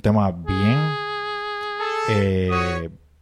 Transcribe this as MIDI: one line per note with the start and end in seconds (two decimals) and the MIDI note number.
0.47 2.20 68
1.80 2.23 69
2.50 2.74 66
2.50 2.76 73
2.50 2.76 87